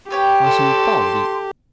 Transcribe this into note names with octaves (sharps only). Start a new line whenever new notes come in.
G4 B4 C#5 G5
A4 C6